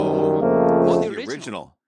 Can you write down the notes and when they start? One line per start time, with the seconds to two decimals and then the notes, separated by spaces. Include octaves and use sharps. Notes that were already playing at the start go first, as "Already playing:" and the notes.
Already playing: F#2 D#3 G3
0.39 F2 C#3 F3 A3 A#3